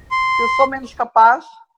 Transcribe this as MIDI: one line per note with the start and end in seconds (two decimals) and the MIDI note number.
0.11 0.65 84